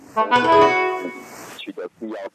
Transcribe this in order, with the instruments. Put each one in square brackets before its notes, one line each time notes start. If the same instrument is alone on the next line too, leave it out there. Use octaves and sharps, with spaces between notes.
[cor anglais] A3
B3
[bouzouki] B4
[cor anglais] E4 [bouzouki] A4
[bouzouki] G#4
F#4